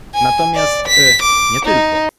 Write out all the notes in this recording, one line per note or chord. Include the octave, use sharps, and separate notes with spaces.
G#5
D5
B6
D6
D#4